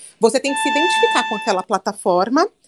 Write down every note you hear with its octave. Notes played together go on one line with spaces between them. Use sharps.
A5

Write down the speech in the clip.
Você tem que se identificar com aquela plataforma,